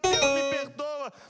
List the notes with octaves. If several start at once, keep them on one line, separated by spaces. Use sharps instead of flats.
F#4
A#4
C#4